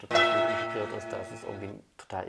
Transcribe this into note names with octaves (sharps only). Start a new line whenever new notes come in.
A2 E5